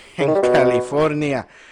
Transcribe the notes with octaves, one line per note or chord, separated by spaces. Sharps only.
C#3
D#3
G3
B2